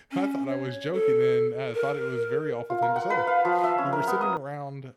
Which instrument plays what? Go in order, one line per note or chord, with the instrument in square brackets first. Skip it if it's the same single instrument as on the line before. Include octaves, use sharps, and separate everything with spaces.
[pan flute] C#4
C#5
A4
A#4
[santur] F4
A#4
F#5
B4
F5
F3
E5
C#4
A#4
B3
D#6